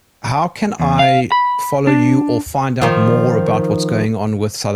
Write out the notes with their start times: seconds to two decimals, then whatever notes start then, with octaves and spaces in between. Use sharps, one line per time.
0.80 E2
0.99 F5
1.32 B5
1.87 D4
2.82 D#3 F3